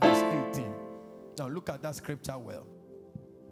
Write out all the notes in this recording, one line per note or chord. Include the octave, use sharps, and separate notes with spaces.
F3 A3 D4 E4 F4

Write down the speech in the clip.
verse 18. Now look at that scripture well.